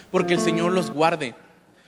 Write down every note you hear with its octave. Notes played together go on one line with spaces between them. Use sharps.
F3
A3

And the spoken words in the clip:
porque el Señor los guarde.